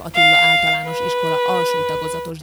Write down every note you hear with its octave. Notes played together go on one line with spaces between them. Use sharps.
F5
B4